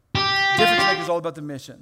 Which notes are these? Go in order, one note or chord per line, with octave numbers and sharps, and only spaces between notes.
G4
F4
G4